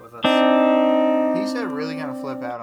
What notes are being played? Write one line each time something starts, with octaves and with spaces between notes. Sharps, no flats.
C4 D4 D#4